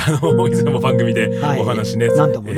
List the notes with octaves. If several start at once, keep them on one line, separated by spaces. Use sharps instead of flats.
G#4
A#2 F#3 A#3 A#4
C5
A#4
C5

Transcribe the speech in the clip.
あの 以前も番組ではい。お話ね,、何度もね。